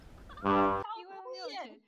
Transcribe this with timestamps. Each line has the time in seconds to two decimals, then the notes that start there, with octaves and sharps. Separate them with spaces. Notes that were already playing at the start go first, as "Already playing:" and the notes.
0.44 G2